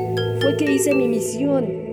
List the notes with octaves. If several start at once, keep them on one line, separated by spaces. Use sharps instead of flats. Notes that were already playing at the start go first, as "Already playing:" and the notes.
Already playing: F#5
A#4 G#6
A#4 A6
G4 A#6
G4